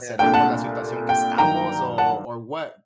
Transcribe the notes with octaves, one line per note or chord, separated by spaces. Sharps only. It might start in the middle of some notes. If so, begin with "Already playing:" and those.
C2 A#2 A3 D4 G5
F#5 A5
G5
G2 D#3 F#3 A#3 G5 A#5
F#5 A5